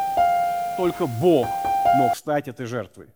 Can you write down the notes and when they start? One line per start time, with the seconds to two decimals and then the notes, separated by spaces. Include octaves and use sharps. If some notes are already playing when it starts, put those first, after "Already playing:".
Already playing: G5
0.17 F5
1.43 G5
1.65 G5
1.85 F5